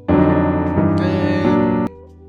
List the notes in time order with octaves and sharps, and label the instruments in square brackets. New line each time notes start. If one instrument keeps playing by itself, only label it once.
[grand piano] F2 D3 F#3 D4
D#4
D4
G2 E3 D#4
D4
D4
A#2 F#3 D4